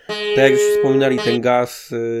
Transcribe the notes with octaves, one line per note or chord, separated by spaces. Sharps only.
G#3
G#3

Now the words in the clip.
Tak jak żeście wspominali, ten gaz,